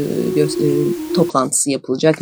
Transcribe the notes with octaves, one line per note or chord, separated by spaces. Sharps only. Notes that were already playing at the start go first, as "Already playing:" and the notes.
F#4
D#4
F4
D#4
F4